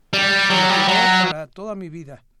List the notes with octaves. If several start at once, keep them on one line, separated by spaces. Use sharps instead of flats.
G3
F#3
G3
F#3